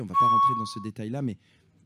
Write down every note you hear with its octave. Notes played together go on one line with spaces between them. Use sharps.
C#6